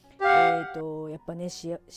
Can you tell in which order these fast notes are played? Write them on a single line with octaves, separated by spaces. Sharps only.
G4 F5 F#5